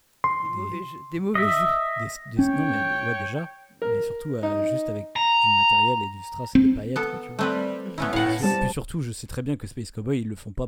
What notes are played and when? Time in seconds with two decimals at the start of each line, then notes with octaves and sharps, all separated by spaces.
0.24 C6
1.35 D#5 E5
2.39 C#4 C#5 G5
3.82 A#4
4.43 D#4
5.16 A#5
6.55 C4
6.96 B3 A4
7.39 G3 A3 C4 B4
7.98 A3 B3 C#4 E4
8.13 A2 F5 F#5
8.43 G3 C5 A5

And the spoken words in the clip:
des, mauvais jeux. Des mauvais jeux. non, mais ouais, déjà. Mais surtout, juste avec du matériel et du strass et des paillettes, quoi, tu vois. Puis, puis, puis, surtout, je sais très bien que Space Cowboy, ils le font pas